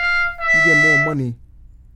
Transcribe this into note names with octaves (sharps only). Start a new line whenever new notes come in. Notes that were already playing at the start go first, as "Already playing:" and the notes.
Already playing: F5
E5